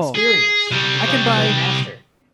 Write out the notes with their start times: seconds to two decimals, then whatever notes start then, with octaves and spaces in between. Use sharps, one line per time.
0.15 G#4
0.72 C3 G3